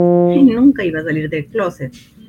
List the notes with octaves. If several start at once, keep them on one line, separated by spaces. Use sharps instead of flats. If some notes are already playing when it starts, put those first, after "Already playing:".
Already playing: F3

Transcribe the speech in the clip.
Y nunca iba a salir del closet